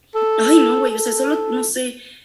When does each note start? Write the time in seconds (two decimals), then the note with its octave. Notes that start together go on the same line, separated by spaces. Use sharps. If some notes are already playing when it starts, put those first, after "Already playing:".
0.15 A4
0.90 A4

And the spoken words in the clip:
Ay, no, güey, o sea, solo, no sé.